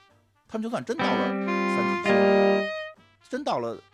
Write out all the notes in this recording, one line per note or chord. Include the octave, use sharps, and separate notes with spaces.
G3 B3 C4
F4
G3 A#3 F4 D#5